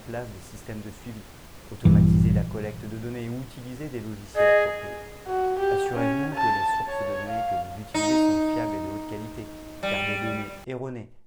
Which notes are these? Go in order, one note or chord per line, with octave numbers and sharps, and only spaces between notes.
A#1 G2 E3
G#4 D#5
F#4
G4
C#4
A5
C#5
F5
D#4
G3